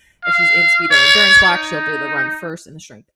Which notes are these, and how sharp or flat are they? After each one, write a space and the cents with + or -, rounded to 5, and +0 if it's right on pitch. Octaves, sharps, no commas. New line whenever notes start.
F5 -20
C#5 +35
D#4 +0